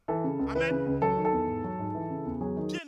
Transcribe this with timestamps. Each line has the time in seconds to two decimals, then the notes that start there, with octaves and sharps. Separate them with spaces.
0.08 E3 A4
0.24 C#3
0.39 C#2
0.55 E3 B4
0.71 C#3
0.86 C#2
1.02 F#3 A4
1.17 D#3
1.25 A4
1.33 E2
1.48 G#2
1.64 F#3
1.79 G#2
1.95 E3
2.10 C#3
2.26 E2
2.41 F#3 G#4
2.57 D#3